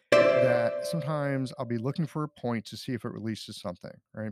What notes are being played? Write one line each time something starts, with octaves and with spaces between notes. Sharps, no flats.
C5 D5 E5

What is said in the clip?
that sometimes I'll be looking for a point to see if it releases something, right?